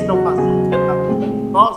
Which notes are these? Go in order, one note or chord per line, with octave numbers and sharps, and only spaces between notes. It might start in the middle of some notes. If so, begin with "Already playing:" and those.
Already playing: E2 C#3 F#3 D#5
F#4
E2 C#3 F#3 G#4
C5
A2 G#3 C4